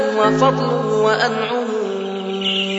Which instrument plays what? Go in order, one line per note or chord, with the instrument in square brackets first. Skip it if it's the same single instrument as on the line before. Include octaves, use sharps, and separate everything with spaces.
[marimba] D#3 C4 F#4 A#6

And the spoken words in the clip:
وفضل وأنعم.